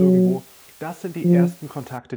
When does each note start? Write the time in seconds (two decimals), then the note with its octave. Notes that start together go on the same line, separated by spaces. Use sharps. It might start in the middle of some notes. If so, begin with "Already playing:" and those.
Already playing: F#3
1.24 F3